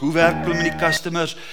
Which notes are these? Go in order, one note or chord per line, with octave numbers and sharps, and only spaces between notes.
D#2 D#3 G#5
C#5
D#5
D#5